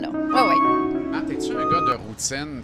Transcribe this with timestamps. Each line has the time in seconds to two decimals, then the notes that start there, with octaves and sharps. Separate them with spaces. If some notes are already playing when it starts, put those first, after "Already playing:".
Already playing: C#4 D#4 E4
0.14 D#4
0.29 D#6
0.34 C#4 E4 C#6
0.60 E4
0.64 D#4 F#4
0.95 C#4 E4
1.05 E4
1.15 D#4
1.34 F#4 A4
1.55 B4 D#5 D#6